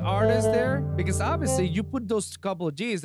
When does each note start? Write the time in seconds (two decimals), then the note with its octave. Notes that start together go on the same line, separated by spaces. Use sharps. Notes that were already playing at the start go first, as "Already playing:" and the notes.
Already playing: G#1 G#2 F3
0.19 A3
0.42 A3
0.65 F2 D3 G3
1.45 C4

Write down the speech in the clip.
artist there because obviously you put those couple of G's,